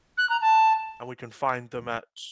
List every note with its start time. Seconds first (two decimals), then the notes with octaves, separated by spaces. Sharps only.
0.18 F#6
0.30 A#5
0.41 A5